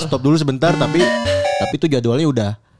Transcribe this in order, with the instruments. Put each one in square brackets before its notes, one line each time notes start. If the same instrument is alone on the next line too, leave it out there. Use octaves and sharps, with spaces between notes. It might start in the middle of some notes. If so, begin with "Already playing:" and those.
[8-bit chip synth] D#3 D4
[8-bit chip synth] A#3 D5 B5 [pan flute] D#5
[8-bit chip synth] F#2 [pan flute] D5
[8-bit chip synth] C#5 F#5 G5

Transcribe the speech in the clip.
stop dulu sebentar tapi tapi itu jadwalnya udah